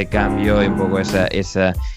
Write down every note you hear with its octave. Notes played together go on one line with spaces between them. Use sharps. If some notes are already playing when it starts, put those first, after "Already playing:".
Already playing: D#5
C#2 C#3 F3 G#3
C2 A#2 G#3
D#3 G#3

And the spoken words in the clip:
ese cambio y un poco esa, esa,